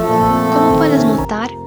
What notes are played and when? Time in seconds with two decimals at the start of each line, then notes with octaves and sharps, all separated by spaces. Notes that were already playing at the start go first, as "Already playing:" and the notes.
Already playing: F3 A3 A4
0.08 A#2
0.30 C4
0.51 C4
0.73 D#3
0.93 C#4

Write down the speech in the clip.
Como puedes notar,